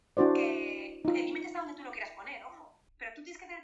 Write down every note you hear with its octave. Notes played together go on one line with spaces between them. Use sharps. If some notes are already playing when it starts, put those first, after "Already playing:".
D4 E4 F#4 C5 D5
D#4 F4